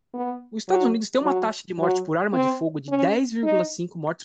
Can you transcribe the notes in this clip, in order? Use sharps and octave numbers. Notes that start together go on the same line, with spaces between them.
B3
F#3
F#3
F#3
C4
C#4
D#4